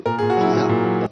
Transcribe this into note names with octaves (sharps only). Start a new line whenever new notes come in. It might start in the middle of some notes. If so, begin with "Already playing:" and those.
A#2 A#4
G#4
A#2
F#4
F#3 E4
A#2 F#4
A#2
F#3